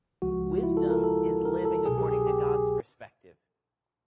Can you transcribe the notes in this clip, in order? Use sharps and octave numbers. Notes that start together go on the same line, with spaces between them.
C#2 C#3 F3 G#3 F#4
F4
E4
A4
A#4
A4
A#4
A4
C2 B2 F#3 G#4
G4
G#4
G4
G#4